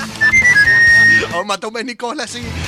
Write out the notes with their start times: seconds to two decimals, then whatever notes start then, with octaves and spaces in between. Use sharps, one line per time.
0.21 A6
0.32 C7
0.44 B6
0.55 G#6
0.66 A#6